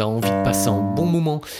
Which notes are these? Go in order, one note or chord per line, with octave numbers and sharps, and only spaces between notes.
G2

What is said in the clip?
avez envie de passer un bon moment,